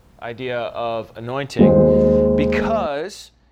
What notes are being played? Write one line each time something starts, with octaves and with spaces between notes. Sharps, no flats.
D#2 G#3 C5